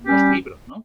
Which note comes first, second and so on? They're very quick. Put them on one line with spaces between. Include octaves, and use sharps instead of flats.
G4 C#4 G3